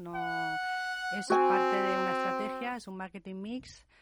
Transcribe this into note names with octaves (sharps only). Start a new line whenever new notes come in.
F#5
C4 F#4 G#5